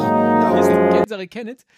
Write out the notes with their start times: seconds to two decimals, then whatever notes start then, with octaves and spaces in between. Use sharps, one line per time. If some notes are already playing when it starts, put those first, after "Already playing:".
Already playing: G#2 D#3 F#3 A#3 D#4
0.47 F#2 F3 G#3